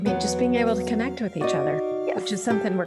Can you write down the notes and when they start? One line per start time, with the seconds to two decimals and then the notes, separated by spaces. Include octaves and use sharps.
0.06 E2 F#3 B3
1.41 D#4 F#4 D5 D#5
2.50 G4 A4